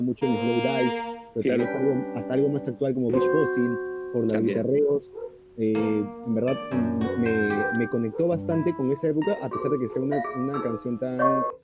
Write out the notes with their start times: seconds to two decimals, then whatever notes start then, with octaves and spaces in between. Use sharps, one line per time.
0.22 A#3
1.59 G3 C#4 D4 B4 G5 B6
3.10 F#4 C5
5.75 A#3
6.48 D5
6.71 F#2
7.01 F#4
7.26 C5
7.50 G4
8.32 G2
8.52 E4
9.22 A#5
9.51 F#4 G#4
10.11 F4 E5 F5
10.24 G#4
10.54 D#4 G#4 E6
11.19 C#5 D#5 F#5 C#6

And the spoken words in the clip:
mucho en Slow Dive, pero Claro. tal vez algo, hasta algo más actual como Beach Fossils, por los guitarreos. Eh, en verdad em, me, me conectó bastante con esa época, a pesar de que sea una, una canción tan